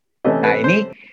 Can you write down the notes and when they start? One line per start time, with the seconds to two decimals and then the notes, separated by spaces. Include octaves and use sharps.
0.25 C3 E3 A3 C#4 D#5
0.43 B4
0.64 C5